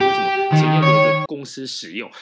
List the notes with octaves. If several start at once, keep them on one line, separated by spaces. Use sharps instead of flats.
G4
D#3
C#5